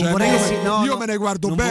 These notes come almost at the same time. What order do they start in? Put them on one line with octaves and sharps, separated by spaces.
F3 G#3 G4 A#3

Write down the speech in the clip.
No, eh, io me, si, no, io no, me ne guardo non bene.